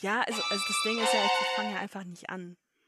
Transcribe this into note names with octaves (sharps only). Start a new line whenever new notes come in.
D6 E6
C5 F#5 A5 A#5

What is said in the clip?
Ja, also, also das Ding ist ja, ich, ich fange ja einfach nicht an.